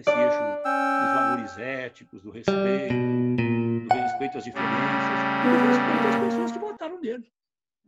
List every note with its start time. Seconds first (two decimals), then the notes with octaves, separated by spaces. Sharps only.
0.07 D4 D5
0.65 C#4 G5 E6
2.48 G3
2.90 B2
3.38 A#2
3.91 F#5
4.55 A2 C#3 G3
5.42 B3
5.92 A#3